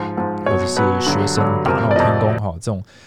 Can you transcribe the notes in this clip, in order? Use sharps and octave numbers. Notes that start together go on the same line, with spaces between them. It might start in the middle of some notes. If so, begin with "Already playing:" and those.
Already playing: G#2 F3
G#2 F3
B2 F#3 C#5
B2 F#3 B4
G2 D3 F#3
G2 D3 F#3
F2 C3 F3 A#4
D5
F2 C3 F3 D#5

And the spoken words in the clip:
或者是学生大闹天宫，哈，这种